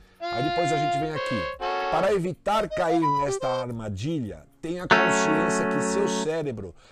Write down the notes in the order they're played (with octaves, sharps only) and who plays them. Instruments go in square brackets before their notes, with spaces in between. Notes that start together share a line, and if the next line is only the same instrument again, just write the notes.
[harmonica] F4 F5
C5 C#5
C#4 F#4 A4
[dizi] D#5
D#5
F5
B5
G4
C5
[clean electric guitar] F#3 A3 C#4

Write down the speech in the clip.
Aí depois a gente vem aqui. Para evitar cair nesta armadilha, tenha consciência que seu cérebro